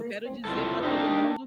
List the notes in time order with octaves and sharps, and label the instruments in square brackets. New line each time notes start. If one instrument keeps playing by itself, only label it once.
[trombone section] C2 F2 [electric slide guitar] C4 E4 A4
[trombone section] D4 [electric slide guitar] D#4 G4 A#4